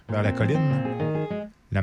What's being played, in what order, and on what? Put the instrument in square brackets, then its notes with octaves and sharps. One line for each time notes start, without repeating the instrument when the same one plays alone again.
[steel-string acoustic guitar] A#2
C4
F3
C4
A#2
G#4
D#3
G#4
G#3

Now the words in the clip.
vers la colline. La